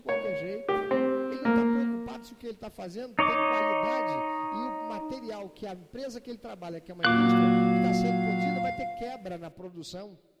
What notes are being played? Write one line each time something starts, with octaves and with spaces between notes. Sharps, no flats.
C#5
G4
C4
A#3
D#4 C#5 D#5 D6
A#2 F#3 F5 D6 F#6